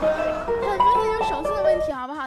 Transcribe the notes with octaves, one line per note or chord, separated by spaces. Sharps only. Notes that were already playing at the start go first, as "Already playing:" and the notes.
D#4
E5
A#4
C5
B5
A4
A5
D5
D#5